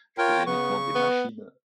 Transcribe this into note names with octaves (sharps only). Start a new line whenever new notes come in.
F4 A#4 C#5 G5
C#3 B3 C#6
B3